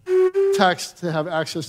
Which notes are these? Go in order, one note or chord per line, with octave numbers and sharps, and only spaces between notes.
F#4
G4